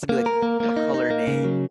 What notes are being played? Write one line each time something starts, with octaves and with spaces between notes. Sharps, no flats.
A#3
A#4
A#3
A#3
D#4
D#4
A#3
C#3
F#3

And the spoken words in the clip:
to be like a color name,